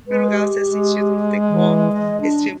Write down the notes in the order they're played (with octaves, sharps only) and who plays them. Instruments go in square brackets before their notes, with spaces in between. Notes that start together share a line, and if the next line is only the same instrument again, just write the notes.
[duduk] G#3 [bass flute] B4
[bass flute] G4
[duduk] G#3
[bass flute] E3
D#5
D4